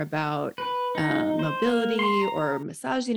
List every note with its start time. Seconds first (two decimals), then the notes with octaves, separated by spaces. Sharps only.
0.58 B4
0.95 D#4
1.39 C5
1.65 A#3
1.99 C6
2.21 A#5